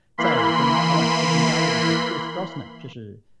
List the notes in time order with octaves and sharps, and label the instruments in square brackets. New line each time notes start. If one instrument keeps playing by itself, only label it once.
[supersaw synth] E3 A#3 B5 C6